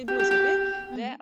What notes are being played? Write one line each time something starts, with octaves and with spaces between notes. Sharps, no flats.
G4
G4
G4